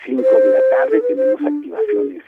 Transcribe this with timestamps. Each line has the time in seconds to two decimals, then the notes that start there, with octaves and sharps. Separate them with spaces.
0.18 B4
0.22 C5
0.89 A4
1.02 B4
1.16 C5
1.39 D4
1.77 A4
1.87 G#4